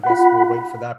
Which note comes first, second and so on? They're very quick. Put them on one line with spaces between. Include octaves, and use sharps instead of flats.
F#5 B5 F4